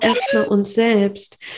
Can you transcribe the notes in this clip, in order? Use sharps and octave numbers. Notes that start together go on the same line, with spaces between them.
E5
B5
B4
G5
C#5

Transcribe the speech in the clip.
erstmal uns selbst,